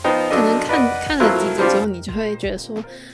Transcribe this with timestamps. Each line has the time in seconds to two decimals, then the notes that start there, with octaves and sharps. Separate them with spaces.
0.04 F3 B3 D#4 C5 G5
0.30 B1 F#3 D4 A4 D#5
0.69 B4 D5 D#5 F#5
1.20 F#3 A#3 C4 E4 F4 A4
1.58 F3 G3 C4 D4 F4 G4